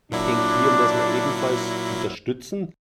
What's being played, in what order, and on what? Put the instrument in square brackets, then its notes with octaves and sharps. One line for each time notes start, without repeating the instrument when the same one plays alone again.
[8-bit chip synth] A#2 F#3 E4 [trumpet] D4